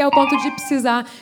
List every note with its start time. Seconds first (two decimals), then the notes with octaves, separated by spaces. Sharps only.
0.13 A#5
0.20 D6
0.27 G#5
0.34 C6
0.41 G5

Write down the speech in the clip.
ao ponto de precisar